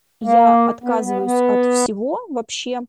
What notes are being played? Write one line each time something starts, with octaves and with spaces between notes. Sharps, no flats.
A#3
B3
B3
B3